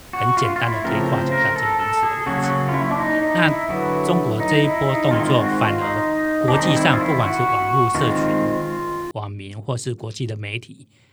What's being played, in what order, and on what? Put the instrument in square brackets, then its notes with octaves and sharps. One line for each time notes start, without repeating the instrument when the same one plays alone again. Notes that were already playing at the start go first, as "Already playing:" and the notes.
[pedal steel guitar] F#4
F4
F4
E4
C#3 F3 A3 C4 A#4
C5
A#4
A4
A4
G#4
C#3 F#3 A#3 C#4 F#4
F4
E4
D4
D#4
D#4
E4
D3 F#3 B3
D#4
E4
D#4
D#3 G#3 C4 F4
F#4
F4
D#4
D4
D#3 G3 C4 D#4
E4
F4
E4
F#4
D#3 G#3 C4 F4